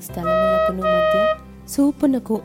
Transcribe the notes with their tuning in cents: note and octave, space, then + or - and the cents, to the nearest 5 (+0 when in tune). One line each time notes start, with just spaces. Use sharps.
D#5 +40
D#5 +10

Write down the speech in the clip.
స్థలములకును మధ్య సూపునకు